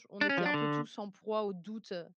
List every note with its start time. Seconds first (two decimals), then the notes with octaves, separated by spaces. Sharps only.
0.21 D4
0.29 C#4
0.38 F3
0.46 D4
0.54 D3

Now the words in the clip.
On était un peu tous en proie au doute